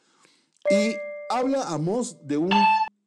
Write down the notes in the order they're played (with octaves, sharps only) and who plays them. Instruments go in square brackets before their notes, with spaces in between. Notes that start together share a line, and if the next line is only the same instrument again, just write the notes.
[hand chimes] D5 C7
[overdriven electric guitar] A5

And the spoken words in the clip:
Y habla Amós de un,